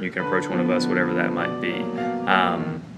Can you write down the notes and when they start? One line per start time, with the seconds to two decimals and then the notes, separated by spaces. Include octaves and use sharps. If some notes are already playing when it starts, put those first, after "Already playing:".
0.20 D3 B4
0.49 F3 B3
0.80 D3
1.09 F3 B3
1.38 B2 D5
1.69 F#3 A#3
1.98 B2 F5
2.28 F#3 A#3
2.57 D#3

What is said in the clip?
You can approach one of us, whatever that might be. Um,